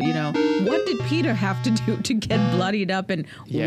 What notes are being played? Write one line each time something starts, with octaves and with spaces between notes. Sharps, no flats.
B3 F#5
D4 D#4 A#4
G#4 C5
G4
B2
B2 E3 A#3